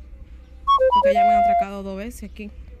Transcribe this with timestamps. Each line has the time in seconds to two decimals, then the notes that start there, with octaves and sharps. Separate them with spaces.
0.68 C#6
0.79 C5
0.91 B5
1.03 C#5
1.15 F5